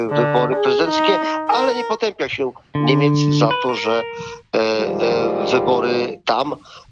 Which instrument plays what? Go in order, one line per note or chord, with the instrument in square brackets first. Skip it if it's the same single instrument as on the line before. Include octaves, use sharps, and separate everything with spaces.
[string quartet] D3
G#4
D#4
A#4
[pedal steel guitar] D3
B4
A#4
[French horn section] G#2 D#3 F3 G3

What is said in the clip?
wybory prezydenckie, ale nie potępia się Niemiec za to, że wybory tam,